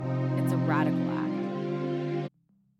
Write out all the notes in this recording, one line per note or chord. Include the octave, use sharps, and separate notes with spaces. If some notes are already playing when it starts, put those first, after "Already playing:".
Already playing: C3 F3 C4 D#4
D3 G3 C4 F4
F4